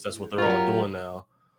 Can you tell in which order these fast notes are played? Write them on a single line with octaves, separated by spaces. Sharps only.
F4 A#4 F#3 G4